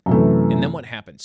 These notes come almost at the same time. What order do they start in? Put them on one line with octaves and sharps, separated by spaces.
F#2 C3 A3 E3